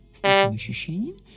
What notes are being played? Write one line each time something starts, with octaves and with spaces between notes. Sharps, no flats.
G3